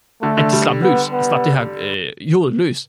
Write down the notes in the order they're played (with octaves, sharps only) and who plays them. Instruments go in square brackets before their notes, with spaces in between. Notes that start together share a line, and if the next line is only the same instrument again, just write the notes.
[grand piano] D3 [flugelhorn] A3
[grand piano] D3
G3
[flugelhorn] B3
B3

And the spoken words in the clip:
at de slap løs, at slap det her øh, jod løs.